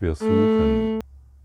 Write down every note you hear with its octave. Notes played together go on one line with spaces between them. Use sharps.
A3